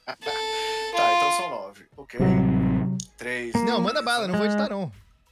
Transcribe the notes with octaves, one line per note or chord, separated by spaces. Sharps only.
A4
F4
A1 C3 F#3 G3 C4
A#3
E6
G#3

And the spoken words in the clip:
tá, então são nove. Ok. Três. Não, dois, manda bala, um. não vou editar, não.